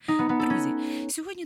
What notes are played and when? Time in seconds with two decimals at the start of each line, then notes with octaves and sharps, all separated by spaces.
0.08 D#4
0.19 B3
0.29 B3
0.40 A4
0.50 C#4